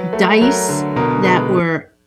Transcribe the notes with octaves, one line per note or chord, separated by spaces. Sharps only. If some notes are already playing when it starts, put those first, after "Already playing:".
Already playing: F#3 B4
A3
F#3 A#4
D3
B2 A#4
G#3 B4